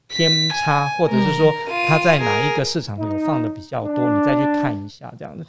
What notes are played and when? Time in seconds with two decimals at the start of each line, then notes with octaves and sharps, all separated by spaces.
0.12 B6
0.53 G#5
1.10 A#4
1.70 F4 D#7
2.20 G#4 A#4
2.99 D#4
3.84 D4